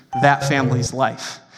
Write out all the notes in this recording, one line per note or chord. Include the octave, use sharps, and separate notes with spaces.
G5
C#3
A#2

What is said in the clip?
that family's life.